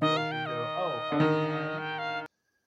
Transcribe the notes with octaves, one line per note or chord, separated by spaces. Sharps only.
D#3 D#5
F5
G5
D#5
D3
D#3
G5
F5